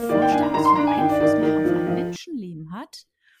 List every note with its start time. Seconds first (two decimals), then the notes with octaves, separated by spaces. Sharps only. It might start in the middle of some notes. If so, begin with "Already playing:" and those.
Already playing: A#3
0.09 D#3 D5
0.22 G5
0.32 D4 G#5
0.42 A#5
0.54 D#3 A#5
0.65 C6
0.75 D4 A#5
0.87 G#5
0.98 D#3 G5
1.09 D5
1.20 D#3 D5
1.42 D#3
1.65 F3
1.87 F3